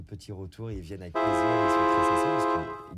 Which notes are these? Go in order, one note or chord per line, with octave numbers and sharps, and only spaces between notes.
E4 F4 G#4 C5 E5